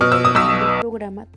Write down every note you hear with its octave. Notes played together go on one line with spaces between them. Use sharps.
B2 F6
E6
D#6
B1 E6